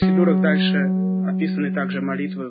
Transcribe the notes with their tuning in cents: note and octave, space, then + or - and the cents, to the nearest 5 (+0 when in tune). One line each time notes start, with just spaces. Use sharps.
F#3 +20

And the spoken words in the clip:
сидурах дальше описаны также молитвы